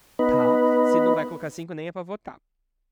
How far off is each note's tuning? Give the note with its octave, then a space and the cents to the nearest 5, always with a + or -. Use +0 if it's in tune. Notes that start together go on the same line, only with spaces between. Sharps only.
B3 +0 D#4 +0 B4 +0